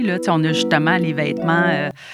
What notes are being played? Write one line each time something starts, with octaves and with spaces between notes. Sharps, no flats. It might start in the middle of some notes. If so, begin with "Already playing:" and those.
Already playing: B3 E4 B4
F#3 A#3 C#4 E4 B4
F#3 C#4 F#4 C#5 E5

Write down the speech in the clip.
Là, on a justement les vêtements. euh,